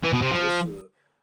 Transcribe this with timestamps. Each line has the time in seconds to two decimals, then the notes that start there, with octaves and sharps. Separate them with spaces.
0.04 E3
0.13 B2
0.22 C3
0.31 F3